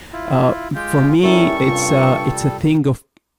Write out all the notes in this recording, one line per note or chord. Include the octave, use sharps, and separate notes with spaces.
E4 F4
G#3 F4 G4
G3 C#4 E4 A4 A#4 C#6
G2 C3 F4